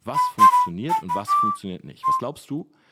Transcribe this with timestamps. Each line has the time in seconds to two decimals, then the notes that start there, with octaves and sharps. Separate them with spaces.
0.14 B5
0.40 C6
0.51 B5
0.90 A5
1.09 B5
1.28 D6
2.04 C6